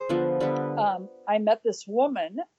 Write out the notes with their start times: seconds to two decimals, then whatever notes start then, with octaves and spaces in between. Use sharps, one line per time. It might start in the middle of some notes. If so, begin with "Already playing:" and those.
Already playing: G#4 C5
0.09 D3 F3 B3
0.40 D3 G3 B3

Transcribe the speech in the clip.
um, I met this woman